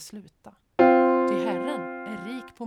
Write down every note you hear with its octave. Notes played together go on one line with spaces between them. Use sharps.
C4 F4